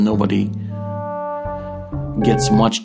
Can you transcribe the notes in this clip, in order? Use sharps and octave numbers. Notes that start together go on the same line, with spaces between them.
G#2 F#3 A3
D4
F#1 F#2
E1 C#2 C#3 D4
C3 G#4 C#5 G5